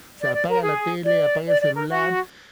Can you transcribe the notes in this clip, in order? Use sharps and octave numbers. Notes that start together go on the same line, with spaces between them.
D5
D5
A#4
G#4
D5
D5
D5
A#4
F#4